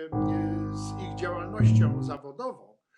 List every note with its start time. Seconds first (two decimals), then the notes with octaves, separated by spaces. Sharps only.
0.12 G#1
1.60 A2 F#3
1.85 C3